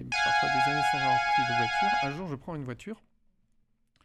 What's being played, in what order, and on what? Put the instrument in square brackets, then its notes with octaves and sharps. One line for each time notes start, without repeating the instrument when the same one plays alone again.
[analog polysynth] F5 F#5 G#5